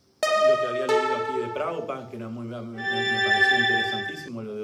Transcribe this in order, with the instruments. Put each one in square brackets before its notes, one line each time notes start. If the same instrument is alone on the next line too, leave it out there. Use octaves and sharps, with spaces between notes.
[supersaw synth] D#5
A4
[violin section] G4 A6